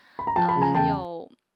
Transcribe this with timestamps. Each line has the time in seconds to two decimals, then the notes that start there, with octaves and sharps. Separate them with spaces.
0.19 B5
0.27 A#5
0.36 F3 G5 A5
0.49 A5 B5
0.56 C#3
0.61 G#5 A#5
0.75 E2 G5 A5